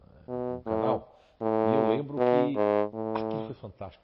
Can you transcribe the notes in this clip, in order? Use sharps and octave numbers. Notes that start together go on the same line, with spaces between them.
B2
A2
A2
B2
G#2
A2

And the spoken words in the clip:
Um canal. E eu lembro que aquilo foi fantástico